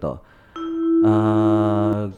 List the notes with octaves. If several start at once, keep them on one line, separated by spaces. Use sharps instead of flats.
E4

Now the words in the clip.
gitu eh